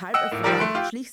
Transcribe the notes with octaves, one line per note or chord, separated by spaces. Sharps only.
D#5 F#5 G5 E6
A2 A#3
D#3 F3 G3 G4 A#4 D5
A3 C6 F#6 D7
F4 G4